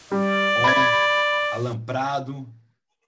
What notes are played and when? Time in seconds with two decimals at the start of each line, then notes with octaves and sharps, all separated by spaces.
0.12 G3 D5
0.64 B5 G#6